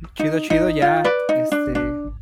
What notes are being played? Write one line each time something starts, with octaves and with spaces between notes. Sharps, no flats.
D#4
D#4
F4
B4 D5
D#4
D4
D4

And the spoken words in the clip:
Chido, chido, ya, este,